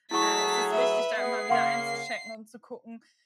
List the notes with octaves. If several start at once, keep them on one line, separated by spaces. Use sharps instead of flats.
F#3 A3 E4 G#4 A5 C#6 B6
B4 E5
B3 G#4 E5 C7
C#3 A#3 F5 F#5 C6